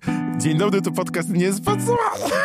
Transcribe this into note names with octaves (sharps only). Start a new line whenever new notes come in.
E3 B3 D4
B2 G3 B3 D4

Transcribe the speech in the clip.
Dzień dobry, to podcast Nie spać, słuchać.